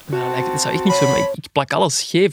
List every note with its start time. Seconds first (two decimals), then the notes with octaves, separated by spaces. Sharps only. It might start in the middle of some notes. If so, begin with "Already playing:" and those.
0.13 C4 F#4 A5
0.89 C#5 B5